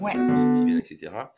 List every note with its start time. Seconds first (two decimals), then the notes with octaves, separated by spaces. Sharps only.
0.14 B3 F#4
0.28 D3